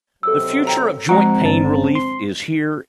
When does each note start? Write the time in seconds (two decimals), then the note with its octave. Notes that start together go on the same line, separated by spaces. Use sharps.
0.23 D#2 C3 F#3 A4 E6
0.67 G5 A#5
1.09 F3 G#3 C4 F#4 F#5 A#5
1.44 G1 D4 A5
1.95 C6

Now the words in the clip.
The future of joint pain relief is here.